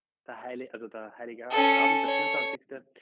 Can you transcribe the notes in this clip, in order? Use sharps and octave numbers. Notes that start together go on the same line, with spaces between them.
C#4 A4
C#5